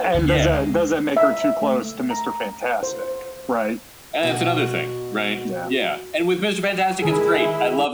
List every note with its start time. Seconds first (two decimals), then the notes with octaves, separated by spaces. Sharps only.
0.14 D2 D3 D#3
0.53 G#3
1.17 E5
1.62 A3
2.10 A#5
2.83 C5
4.23 B2 F#4
7.02 D#3 G#3 E4 G#4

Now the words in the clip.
and does Yeah. that does that make her too close to Mister Fantastic? Right? And that's another thing, right? Yeah. Yeah. And with Mr. Fantastic, it's great. I love